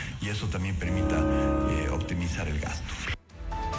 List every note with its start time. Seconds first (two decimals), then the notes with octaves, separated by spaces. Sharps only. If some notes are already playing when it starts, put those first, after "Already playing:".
0.82 C#2 D#4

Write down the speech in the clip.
y eso también permite permita eh, optimizar el gasto.